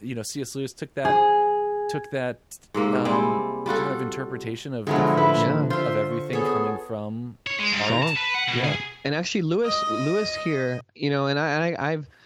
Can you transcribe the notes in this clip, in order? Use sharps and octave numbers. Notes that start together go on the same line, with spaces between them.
G#4
G#2 C3 A#3 A#4
G3 G#3 C4 E4
G3 F4 F#4 A4
B2 D3 F3 F#3 G#3 E4
B4 E5
F4 C5 E5 C6
C#6
B3 G#4 A4 C#5
C#5
G#3
G2
A#5
A5
B4
F#5
B2
G#4
D#5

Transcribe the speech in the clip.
you know C.S. Lewis took that took that um kind of interpretation of the creation Yeah. of everything coming from art. Song. Yeah. And actually, Lewis, Lewis here, you know, and I, I I've